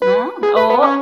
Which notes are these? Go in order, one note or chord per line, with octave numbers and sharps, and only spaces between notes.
B4
G#4
B4
B3
C#4